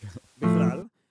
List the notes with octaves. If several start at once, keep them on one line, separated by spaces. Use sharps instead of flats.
A2 F3 A3